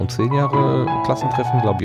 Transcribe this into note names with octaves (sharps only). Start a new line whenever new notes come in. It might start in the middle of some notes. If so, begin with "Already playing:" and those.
Already playing: B2
C#6
B5
C#6
A2 E3 B5
G#5
B2 A5
G#5
F#5
G#5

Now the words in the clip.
und zehn Jahre Klassentreffen, glaube